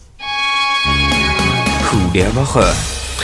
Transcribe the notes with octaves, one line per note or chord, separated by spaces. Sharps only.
G#5 C#6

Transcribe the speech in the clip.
Coup der Woche.